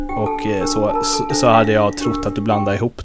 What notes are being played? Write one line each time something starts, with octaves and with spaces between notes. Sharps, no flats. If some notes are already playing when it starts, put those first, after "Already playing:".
Already playing: D4 C5
G4 G5
A4 A5
D4 G4 A#4
A5
A#4 A#5
A4 A5
D4 A4 C5 E5
F5
E5
D4 G4 A#4
G4 G5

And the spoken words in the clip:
och eh, så, så, så hade jag trott att du blandade ihop